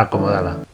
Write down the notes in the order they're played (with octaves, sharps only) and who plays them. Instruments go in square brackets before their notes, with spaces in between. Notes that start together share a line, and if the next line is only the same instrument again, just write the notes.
[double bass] D3 [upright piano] E3 A3 C#4